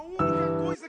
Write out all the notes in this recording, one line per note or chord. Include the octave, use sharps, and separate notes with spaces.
G2 E3 E6